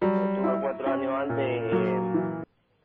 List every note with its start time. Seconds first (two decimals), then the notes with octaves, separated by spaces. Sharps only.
0.01 F#3 G3
0.44 E4
0.86 C#4
1.29 A#2
1.72 F#3 A#3
2.14 E3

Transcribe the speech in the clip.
Estuve cuatro años antes en,